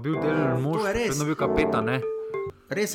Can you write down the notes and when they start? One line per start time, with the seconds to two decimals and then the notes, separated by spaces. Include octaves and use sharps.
0.13 C2 C3 E3 B3 G4
1.40 F#2 D#3 A3 F#4
1.60 G4
1.82 A4
2.02 A4
2.34 G4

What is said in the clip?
bil del moža, vedno bil kapetan. Ne? Res,